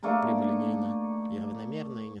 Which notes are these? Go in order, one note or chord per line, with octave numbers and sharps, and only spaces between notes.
A3 A#3 D4 D#4